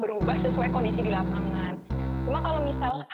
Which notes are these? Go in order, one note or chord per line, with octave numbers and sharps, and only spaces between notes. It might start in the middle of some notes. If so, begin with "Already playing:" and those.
C2 E3 F#3
C2